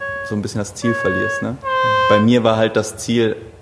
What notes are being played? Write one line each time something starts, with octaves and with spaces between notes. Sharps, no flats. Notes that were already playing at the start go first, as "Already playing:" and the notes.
Already playing: C#5
C#5
C5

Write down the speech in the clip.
so ein bisschen das Ziel verlierst. Ne? Bei mir war halt das Ziel,